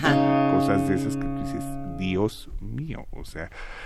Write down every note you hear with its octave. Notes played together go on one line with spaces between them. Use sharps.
C#3 D#4 F5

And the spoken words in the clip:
Y cosas de esas que tú dices, Dios mío, o sea,